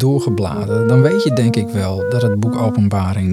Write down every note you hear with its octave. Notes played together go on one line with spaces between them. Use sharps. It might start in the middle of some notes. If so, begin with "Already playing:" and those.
F4
G#3
A#4
D#5
A#3
B4
B3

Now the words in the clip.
doorgebladerd, dan weet je denk ik wel dat het boek Openbaring